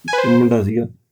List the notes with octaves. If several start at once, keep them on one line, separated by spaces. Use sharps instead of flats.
G#5
B4
C5